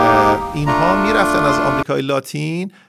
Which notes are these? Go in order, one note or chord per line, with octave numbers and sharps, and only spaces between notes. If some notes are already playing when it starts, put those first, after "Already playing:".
Already playing: A#3 D#4 G4
A3 D4 F4 A#5
C6